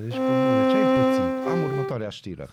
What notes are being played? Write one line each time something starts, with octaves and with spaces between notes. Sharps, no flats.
C4
G4